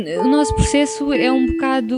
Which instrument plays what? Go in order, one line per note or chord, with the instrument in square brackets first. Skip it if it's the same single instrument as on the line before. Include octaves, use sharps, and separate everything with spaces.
[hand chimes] A4 A5
[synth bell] E4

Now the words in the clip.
o nosso processo é um bocado.